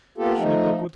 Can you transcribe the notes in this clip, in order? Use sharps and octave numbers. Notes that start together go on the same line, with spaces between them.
A#3 B3 F4 G4 A4
F3 A3 D#4